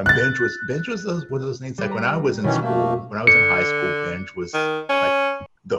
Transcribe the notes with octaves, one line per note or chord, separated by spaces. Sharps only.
F#6 A6
G3 B4
A#5
B2 D#3 E3 C#4
A3 A#3 E5
D3 C#7
D#3
C#4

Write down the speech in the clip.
and Benge was Benge was those, one of those things. Like when I was in school, when I was in high school, Benge was like the